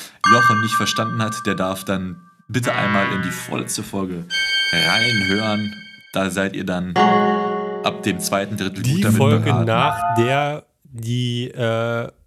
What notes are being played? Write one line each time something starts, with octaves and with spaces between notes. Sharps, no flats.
D6 G6
B2
G6 C#7
F#3 G#3 F#4
A2
F5 A5 D#6 F#6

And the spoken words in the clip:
Jochen nicht verstanden hat, der darf dann bitte einmal in die vorletzte Folge reinhören. Da seid ihr dann ab dem zweiten Drittel Die gut damit Folge beraten. nach der die äh,